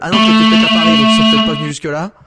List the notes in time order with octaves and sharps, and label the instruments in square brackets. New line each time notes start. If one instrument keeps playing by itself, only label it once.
[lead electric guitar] A3